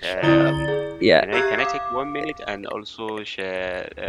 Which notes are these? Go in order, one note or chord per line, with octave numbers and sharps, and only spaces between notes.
D3 E4 D5 A#5 A6 G7
G#4
G4 E5 A#5 E6 G#6 C7
F5 D6